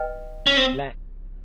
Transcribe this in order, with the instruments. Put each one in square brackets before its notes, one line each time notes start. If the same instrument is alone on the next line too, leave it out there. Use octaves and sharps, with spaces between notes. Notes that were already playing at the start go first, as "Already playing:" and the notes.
Already playing: [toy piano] B4 D#5 G5
[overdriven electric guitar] C#4
C4